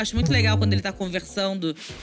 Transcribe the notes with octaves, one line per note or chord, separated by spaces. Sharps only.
E2
E3
C#3
G2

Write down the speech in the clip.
acho muito legal quando ele tá conversando